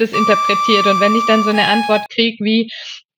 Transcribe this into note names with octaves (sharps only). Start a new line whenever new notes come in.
D6
G#5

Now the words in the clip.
es interpretiert. Und wenn ich dann so eine Antwort kriege wie,